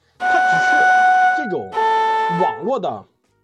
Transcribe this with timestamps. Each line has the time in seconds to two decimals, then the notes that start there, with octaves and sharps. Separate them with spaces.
0.23 F#5
1.75 A4